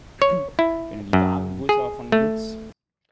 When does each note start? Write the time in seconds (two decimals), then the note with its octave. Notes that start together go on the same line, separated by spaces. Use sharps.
0.22 C#5
0.59 E4
1.13 F#2
1.69 G#4
2.12 A3